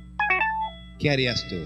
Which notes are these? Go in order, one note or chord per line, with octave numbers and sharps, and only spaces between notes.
G#5
F#4
A5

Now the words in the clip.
¿Qué harías tú?